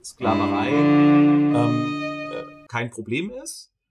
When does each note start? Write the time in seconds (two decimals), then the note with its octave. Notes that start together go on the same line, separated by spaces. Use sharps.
0.22 G2 G#3 E4
0.68 D3 F3
1.53 D#5